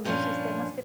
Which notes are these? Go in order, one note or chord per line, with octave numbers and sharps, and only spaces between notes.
G2 A#2 F3 B3 C#4 D4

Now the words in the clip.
los sistemas que